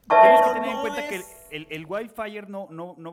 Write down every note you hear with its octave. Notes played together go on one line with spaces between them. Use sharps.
B4 D5 E5 A5 C#6